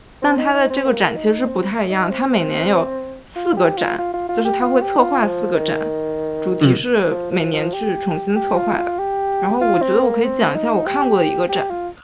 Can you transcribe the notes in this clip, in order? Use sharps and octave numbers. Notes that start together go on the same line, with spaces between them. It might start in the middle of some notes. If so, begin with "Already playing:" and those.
C4
D#4
D#4
C4
A#3
D#4
C4
D#4
C4
F4
G4
F4
F4
F4
F4
G4
F4
G4
D#4
F4
F3
D#3
F3
F3
F3
G4
G4
F4
F4
G4
F4
C4
A#3
C4
D#4
G4
G4
F4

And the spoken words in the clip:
但它的这个展其实是不太一样，它每年有四个展，就是它会策划四个展，主题嗯是每年去重新策划的。然后我觉得我可以讲一下我看过的一个展，